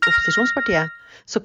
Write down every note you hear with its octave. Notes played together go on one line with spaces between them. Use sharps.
F6 A#6